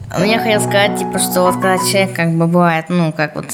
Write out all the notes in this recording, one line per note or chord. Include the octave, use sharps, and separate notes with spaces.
B1 B2 F#3 D#5
F#5
B1 B2 F#3 G#5
G#5
B1 B2 F#3 F#5
G#5
B1 B2 F#3 F#5
G#5
B1 B2 F#3 B5
C#6
B2 F#3 B5